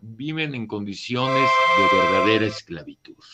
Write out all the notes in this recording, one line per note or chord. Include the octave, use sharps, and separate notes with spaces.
C5 E5 C6 D6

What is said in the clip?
viven en condiciones de verdadera esclavitud